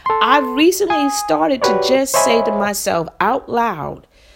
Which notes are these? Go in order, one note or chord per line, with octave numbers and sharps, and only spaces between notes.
A4 C6
G#5 D#6
F#4 G4 B4 C#5 D5
C5 C#5 D#5 E5 G#5 B5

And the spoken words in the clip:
I've recently started to just say to myself out loud